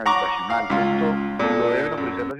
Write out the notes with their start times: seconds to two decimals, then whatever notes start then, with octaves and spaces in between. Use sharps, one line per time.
0.06 F#5 A#5 C#6 D6
0.50 F5
0.70 C#2 F4
1.39 A#2 A4
1.98 F#2